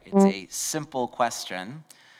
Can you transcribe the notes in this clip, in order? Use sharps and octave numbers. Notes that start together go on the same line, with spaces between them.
G3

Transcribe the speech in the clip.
It's a simple question